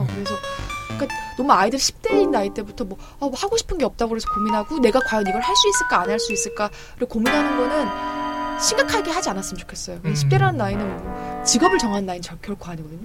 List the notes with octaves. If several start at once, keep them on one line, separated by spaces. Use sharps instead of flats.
G2
C#5
C#5
G1
D6
A2
A5
D4 G4 C5
D#6
A#5
G6
F#5
B5
F#6
A#4
E7
B3 D4 E4 F4 G4 D#5 F5 G6
A#2
E2 A#2 C4
D3 F#3 B3
A#5 A#6